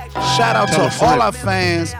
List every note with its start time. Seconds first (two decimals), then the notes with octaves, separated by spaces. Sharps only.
0.15 C3 D#3 F3 C4 G5 B5 G#6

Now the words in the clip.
Shout out Tell to all our fans.